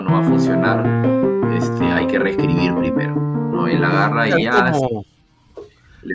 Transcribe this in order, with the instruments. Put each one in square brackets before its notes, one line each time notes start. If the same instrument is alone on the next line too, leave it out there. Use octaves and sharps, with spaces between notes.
[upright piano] E3
C3
E4
A#2
A#2
C4
G3
A#2
A#2
F2
C4
G3
D3
F2
C4
D3
D3
A#3
F3
D3
D3